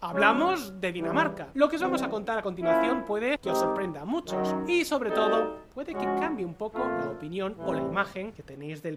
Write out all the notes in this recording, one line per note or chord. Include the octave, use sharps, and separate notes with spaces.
C#3 F3 G#3 C#4
C#3 E3 G3
C#3 E3 G3 C4
F3 A#3 C#4 E4
D#3 G#3 C4 D#4 G4
F#2 D#3 F#3
G3 C4 D#4 F#4 A4
C#3 F3 G#3 C#4 F#4
A#2 F3 A3 C4 F4
A2 E3 G3 C4